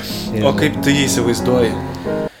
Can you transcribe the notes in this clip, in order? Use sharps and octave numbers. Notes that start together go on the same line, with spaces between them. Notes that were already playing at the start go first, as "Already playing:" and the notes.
Already playing: G#1
G#2 F3
G#1
G#2 F3
F#1
F#2 C#3
F#1
F#2 C#3
F2
C#3 F#3 C#4
F2
C#3 F#3 C#4
F2
D#3 G#3 D#4 A#4